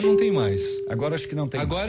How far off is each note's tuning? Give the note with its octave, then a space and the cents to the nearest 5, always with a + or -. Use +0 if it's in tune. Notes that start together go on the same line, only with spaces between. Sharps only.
G4 +15